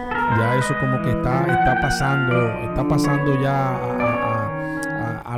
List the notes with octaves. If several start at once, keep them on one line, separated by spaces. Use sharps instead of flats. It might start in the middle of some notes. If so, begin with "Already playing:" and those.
Already playing: B3
A4
A#4
G#3 C5
B4
G#3 D#5
E3
F3
F#5
A#3 G5
G5
F#5
F3 F5
D5
F3 D#5
D3
B3 C#5
F#3
B3
D5
C#4 C#5
D#3
C#4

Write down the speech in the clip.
ya eso como que está, está pasando, está pasando ya a